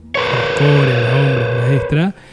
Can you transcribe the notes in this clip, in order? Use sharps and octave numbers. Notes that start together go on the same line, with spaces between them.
A#4 B4 C#5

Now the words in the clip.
horas core, horas hombres, horas extra,